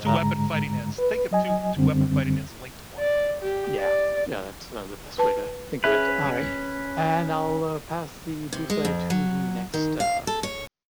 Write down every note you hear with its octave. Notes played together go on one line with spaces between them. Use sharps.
G#2 D3 G#3 A#5
B4
F#3 D#5 G#5
F#2 D3 G3 C4
D5
G4
D5
B4 A5
C#4 G#4 B4 E5
C3
G#3
F2
F#3
D#3
F5
A4
C#5